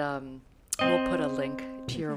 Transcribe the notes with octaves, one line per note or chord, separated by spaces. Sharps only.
C4 D#5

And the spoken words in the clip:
um, we'll put a link to your